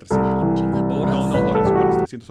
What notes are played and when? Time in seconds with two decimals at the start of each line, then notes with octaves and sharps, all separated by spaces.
0.10 C2 A4
0.42 E3
0.73 C2
1.03 C2
1.34 A1 B4
1.55 A4
1.64 A1 G4
1.75 F#4